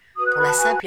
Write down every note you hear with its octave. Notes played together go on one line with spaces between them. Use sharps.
F#4 B4 D#6
F#6
B5
A5
G#5